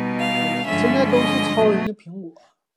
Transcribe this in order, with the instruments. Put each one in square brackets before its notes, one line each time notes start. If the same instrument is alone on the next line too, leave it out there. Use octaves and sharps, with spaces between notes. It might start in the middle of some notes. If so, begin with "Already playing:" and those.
Already playing: [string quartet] B2 G3 B3 D#4
F5
G2 D3 F3 G#3 C#4 E5
D#5
B2 F#3 A3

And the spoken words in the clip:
哎呀，现在都是抄人家苹果，